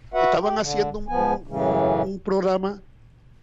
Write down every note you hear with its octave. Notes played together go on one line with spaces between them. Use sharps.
F#4 B4 E5 F#5
G4
D3
G#2 F3 B3 G#5
F#2 A2 C#3 E3